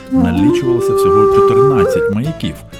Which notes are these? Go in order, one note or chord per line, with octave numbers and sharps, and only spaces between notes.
C4
A#3
D4
F4
F4
G4
C5
A#4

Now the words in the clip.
налічувалося всього 14 маяків,